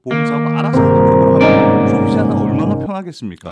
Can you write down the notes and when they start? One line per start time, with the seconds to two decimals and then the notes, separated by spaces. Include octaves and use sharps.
0.11 D#3 A#3
0.73 A#1 G2 C3 C4 A#4
1.41 G#2 A#3 C#4 D#4 F#4 D5